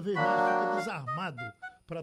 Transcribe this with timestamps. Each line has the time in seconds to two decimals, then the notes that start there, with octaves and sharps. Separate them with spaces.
0.15 F#3 A#3 D4 F#4 B5
0.46 G5
0.77 F5
1.07 D#5
1.38 F5
1.62 F#5